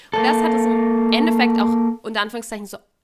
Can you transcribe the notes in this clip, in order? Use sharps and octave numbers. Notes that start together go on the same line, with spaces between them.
A#3 A4